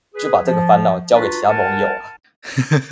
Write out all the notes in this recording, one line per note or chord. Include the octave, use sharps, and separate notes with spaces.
G#4 B4
F3
D4 D#4 F4 F#4 B4
A#4 F#5 G#5 A5